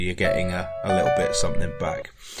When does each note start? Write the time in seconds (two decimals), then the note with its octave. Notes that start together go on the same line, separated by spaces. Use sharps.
0.25 C#5 E5
0.89 D5 F#5
1.06 D5 F#5
1.22 B4 D5
1.87 C#5